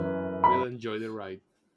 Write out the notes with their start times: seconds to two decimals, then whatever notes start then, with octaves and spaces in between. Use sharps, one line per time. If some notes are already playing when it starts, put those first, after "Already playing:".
Already playing: F#2 E3 C#4 B4
0.44 B5